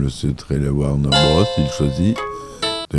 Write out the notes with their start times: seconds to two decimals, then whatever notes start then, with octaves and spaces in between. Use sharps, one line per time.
1.12 G#4 C5 F5 A5 B5
2.16 G#4 C#6
2.63 E4 A4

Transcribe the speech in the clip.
le souhaiterait la Warner Bros., il choisit de